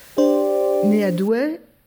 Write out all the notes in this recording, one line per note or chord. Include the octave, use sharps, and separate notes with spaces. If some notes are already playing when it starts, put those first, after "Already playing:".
D4 G4 C5 D5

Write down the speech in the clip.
Née à Douai